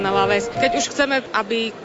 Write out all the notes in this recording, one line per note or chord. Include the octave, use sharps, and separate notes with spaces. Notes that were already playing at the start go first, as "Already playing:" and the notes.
A#4
F5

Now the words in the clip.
na Ves. Keď už chceme, aby